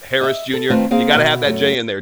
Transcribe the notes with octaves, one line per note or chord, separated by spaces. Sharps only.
D#5 E5
A4
D#3 A3 C4 F4 B4
A#3 C4 G#4 F5
B2 E5
F#2 A3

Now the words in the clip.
Harris Jr. You got to have that J in there.